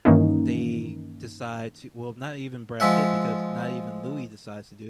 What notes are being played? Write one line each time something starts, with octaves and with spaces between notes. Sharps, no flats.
G2 D#3 E3 A#3 C#4 D#4
F3 G#3 E5 F#5